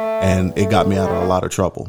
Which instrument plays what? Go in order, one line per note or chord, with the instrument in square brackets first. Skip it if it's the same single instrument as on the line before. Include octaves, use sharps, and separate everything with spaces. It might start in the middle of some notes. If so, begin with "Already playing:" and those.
Already playing: [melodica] A3
[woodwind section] E2
A3
D3
[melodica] G3
A3
A#3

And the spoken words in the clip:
and it got me out of a lot of trouble.